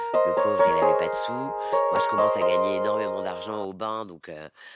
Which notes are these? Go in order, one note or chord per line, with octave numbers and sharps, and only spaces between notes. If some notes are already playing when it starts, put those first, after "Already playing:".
Already playing: A#4
C5 D#5
A#4 C#5
A#4 C#5
G#4 C5
A#4 C#5
A#4 C#5
C5 D#5
C5 D#5